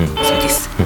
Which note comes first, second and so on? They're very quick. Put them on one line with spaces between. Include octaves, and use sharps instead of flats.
A4 C#4 D4